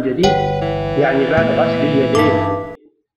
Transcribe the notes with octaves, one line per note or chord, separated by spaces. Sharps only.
G1 B4 C#5 F#5 G5
E3
A#2 A3 B3
G2 D6 B6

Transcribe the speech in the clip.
جديد يعني بعد غسل اليدين